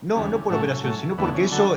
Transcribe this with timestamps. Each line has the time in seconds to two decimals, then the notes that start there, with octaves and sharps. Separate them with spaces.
0.15 E2 D3 G3 C#4
0.49 A2 F#3 A3 C#4
0.83 A2 F#3 A3
1.18 E2 D3 A3 B3
1.34 C#4
1.52 D3 F#3 A4